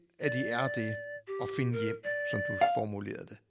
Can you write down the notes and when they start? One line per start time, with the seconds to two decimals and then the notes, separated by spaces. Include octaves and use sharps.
0.21 D5
1.28 G4
1.72 A#4
2.04 D5
2.61 F5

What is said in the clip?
at I er det, og find hjem, som du formulerede det.